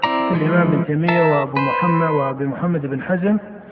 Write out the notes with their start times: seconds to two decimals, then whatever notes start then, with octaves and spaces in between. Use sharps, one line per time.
0.03 C4 E4 D5 A#5
0.33 E3 F3 G#3
1.08 A#4 E5 A5
1.56 B4 C5